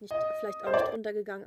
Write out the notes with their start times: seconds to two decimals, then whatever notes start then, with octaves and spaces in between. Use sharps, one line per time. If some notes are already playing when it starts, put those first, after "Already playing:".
0.11 D#5
0.67 C5
0.74 D5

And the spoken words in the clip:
nicht vielleicht auch nicht runtergegangen,